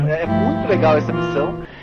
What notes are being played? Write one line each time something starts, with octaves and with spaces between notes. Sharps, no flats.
G2 F3 A3 E4 G4
A#2 G3 C4
E3 A#3 F4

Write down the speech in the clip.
conta, é muito legal essa missão,